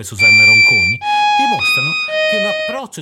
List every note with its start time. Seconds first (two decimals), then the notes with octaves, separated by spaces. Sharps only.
0.20 D7
1.03 G#5
1.61 D#6
2.10 D#5